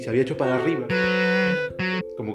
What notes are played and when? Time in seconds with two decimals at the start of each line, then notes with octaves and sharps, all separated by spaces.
0.42 F#4
0.90 F#3 B4
1.79 F#3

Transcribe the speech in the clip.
se había hecho para arriba, Mira. como